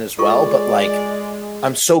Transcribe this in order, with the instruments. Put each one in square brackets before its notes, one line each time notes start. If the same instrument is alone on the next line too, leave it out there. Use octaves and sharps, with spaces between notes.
[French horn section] G#3 [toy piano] F4 A4 C#6 [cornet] D5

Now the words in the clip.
as well. But like, I'm so